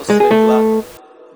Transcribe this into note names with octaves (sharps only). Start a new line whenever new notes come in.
G#3
G#4
A3